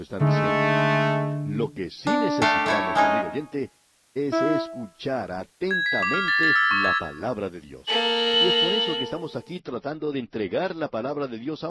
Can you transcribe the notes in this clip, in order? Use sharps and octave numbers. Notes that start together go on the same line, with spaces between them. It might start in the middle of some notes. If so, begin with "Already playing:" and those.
D3 G#3 A3 D#4
D4
A3 D4 G4 F5
A3 E4 C#5
G#3 C#4 D#4
E4
G#6
B6
D6
F6
A6
A6
E6
C#6
G#6
A#3 A4 F#7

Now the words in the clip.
están diciendo. Lo que sí necesitamos, amigo oyente, es escuchar atentamente la palabra de Dios. Y es por eso que estamos aquí tratando de entregar la palabra de Dios a